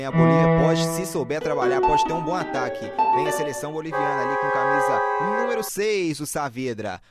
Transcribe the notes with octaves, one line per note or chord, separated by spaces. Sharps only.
E3
B4
F#4
A5
D#4
G4
C#5
G4
A5
F#4
D5
G4 G#4 C5 C#5 B5